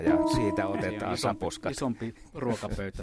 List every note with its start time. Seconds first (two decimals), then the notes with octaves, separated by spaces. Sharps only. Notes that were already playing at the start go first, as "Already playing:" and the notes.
0.07 D#4 E4